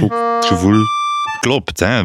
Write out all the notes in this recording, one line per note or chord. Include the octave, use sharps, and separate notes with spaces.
A#3
D6
A5